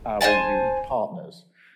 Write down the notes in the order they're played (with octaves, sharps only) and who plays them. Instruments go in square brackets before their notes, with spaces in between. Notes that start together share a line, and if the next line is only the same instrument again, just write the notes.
[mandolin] C5 D#5 G#5 A5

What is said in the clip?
our EU mm. partners.